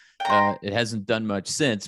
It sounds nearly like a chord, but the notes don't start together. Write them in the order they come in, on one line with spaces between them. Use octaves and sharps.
G5 A#5 C5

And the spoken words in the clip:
uh, it hasn't done much since.